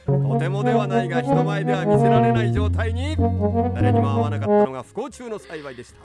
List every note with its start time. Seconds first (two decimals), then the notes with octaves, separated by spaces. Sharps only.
0.08 C#3 F#3
0.30 A#3
0.61 B3
0.70 A#3
0.91 A#3
1.13 B3
1.26 C#4
1.32 D#3 B3
1.64 B3
1.84 G#3
1.94 C#3 A#3
2.16 B2
2.36 A#2
2.57 F2
3.19 F#2 A#3
3.39 G#3
3.52 A#3
3.60 B3
3.80 G#2 B3
3.90 A#3
3.99 B3
4.12 A#3
4.43 G#3